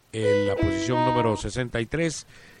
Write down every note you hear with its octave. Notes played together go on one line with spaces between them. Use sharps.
B4
E4
D#4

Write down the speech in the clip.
eh, la posición número 63